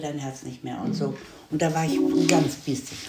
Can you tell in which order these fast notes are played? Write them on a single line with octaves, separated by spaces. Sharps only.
C#4 F#4 D#4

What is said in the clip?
dein Herz nicht mehr und so. Und da war ich ganz biestig